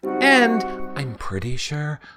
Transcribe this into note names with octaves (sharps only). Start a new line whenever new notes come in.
G3 C4 D#4 F#4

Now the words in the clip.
And I'm pretty sure